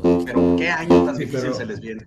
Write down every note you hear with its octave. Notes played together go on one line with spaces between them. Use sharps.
F2
F2
F2